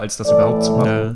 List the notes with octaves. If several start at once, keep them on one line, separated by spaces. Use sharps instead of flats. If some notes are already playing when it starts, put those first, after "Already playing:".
A2 E3 A3 D5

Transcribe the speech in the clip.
als das überhaupt zu machen. Ja.